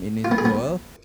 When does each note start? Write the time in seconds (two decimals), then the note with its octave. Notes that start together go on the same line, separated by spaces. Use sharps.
0.25 F4
0.31 B3
0.38 G#4
0.45 B3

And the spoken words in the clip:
ini goal,